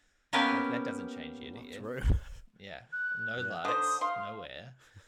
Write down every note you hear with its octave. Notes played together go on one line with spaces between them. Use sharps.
A#3 B3 C#4 G4 A#4 B4
F#6
D3 C5 D#6
F5 C6